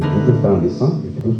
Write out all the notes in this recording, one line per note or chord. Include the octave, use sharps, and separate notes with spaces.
D3 A3 B3 D#4 A#4 B4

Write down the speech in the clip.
je vous fais un dessin, je suppose